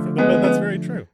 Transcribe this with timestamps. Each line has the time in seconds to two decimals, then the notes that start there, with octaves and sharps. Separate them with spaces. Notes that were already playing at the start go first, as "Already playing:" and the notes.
Already playing: D3 F3 A3
0.18 G#3 B3
0.44 B3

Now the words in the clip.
From, but but that's very true.